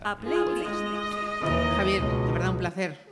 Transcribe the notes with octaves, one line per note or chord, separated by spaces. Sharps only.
F4 G#4
G#3 D#5
D#2 E3
C#2 B2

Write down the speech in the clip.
A no playlist. Javier, de verdad un placer.